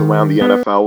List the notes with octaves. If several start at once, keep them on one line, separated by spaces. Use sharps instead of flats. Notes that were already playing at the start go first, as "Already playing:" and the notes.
Already playing: D#3
B3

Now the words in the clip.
around the NFL